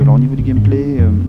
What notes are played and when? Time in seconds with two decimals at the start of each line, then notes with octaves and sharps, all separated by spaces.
0.01 C#3
0.38 G#1
0.56 G#2
0.69 D4
0.99 F2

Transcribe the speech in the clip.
Alors au niveau du gameplay,